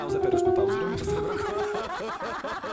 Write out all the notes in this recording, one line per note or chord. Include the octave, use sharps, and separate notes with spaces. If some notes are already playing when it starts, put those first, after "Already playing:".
Already playing: F4
G4
F#4
F4
F#4
G4
G#4
G#4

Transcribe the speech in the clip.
naozaj peročnú pauzu. Robím to 7 rokov.